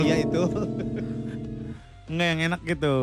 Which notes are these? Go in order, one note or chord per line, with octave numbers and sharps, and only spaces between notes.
A#2 C#3 A3 A#3 D#4